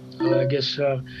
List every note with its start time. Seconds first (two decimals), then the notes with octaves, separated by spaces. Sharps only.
0.20 E4
0.26 F4
0.32 C#5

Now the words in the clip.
Uh, I guess uh,